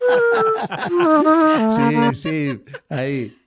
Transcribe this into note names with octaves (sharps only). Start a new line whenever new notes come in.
B4
A#4
A4
F4
D#4
D4
D#4
E4
D#4
A3
A#3
A#3